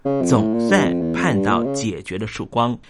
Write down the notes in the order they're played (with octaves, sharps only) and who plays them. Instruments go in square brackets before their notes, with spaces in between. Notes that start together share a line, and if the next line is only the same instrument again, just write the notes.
[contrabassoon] C#3
F2
A2
A#2
G2
F2
E2
F2
G2
A#2
C#3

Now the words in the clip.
总算盼到解决的曙光。